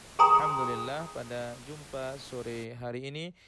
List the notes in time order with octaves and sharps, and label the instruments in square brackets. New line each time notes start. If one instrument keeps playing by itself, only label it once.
[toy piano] G#4 G5 G#5 A#5 C6 D#6